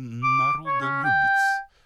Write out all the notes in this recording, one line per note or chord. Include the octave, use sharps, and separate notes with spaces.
D6
C#5
C#4
G5